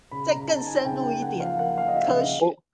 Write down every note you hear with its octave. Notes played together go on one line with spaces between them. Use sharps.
C#3 B5
A#5
C#3
A5
D#4
G#5
C#3 G5
G5
A#3
F#5
F3
F5
A#3 F#5
F5
F3 D#5
E5
C#3
D#5